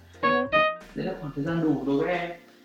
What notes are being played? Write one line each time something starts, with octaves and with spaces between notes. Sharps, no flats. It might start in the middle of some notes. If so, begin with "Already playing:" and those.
C#5
D#5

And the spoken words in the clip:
Ừ. đấy là khoảng thời gian đủ đối với em.